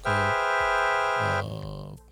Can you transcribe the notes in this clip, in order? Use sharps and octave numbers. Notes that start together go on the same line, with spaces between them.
G#4 B4 C5 E5 G5 F6